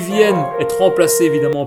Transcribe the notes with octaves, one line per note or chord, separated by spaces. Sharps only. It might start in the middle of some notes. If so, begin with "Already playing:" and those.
Already playing: A3
F3 D5
C#5
G3 A#4
F3 C#5
A#4